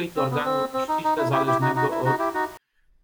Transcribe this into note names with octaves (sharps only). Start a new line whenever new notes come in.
C4
B3
C4
C4
D#4
D#4
E4
E4 G4
E4 G4
D#4 F#4
D#4 F#4
E4
D#4 F#4
E4 G4
D#4 F#4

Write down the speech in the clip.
i to organu ściśle zależnego od